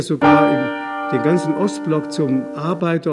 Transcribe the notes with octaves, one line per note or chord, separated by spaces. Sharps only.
D4 A#4 G5 D6